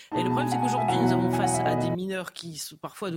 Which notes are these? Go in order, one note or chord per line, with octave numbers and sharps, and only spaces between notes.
B2 G#3 D#4 A5
A5
G#5
F#5
G#5
E5
E2 B2 F#3 B3 F#5
E5
G#5
F#5
E5
B2 A3 D#4 D#5